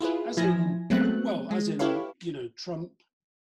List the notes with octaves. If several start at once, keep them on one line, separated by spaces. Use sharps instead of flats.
E4 F4 G#4 B4
F3 E4 G#5 A#6
F#3 G#3 A3 B3 C4 F#6
G#3
E4 G4 A4 B4 C#5 F5